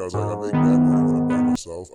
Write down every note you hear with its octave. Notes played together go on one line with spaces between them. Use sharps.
G#2
D#3 B3
G#2
D#3 B3